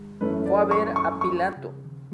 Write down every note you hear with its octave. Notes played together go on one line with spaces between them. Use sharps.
F#2 E3 A3 C#4 B4
D5
C#6
C#6
C#6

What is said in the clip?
fue a ver a Pilato